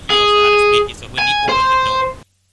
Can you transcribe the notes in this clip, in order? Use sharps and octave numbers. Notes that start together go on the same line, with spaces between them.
G#4
G#5
C5